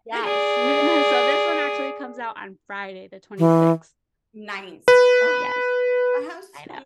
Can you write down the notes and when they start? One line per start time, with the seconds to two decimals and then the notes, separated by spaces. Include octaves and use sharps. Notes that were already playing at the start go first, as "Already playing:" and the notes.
0.24 G#4 D5
3.39 E3
4.88 B4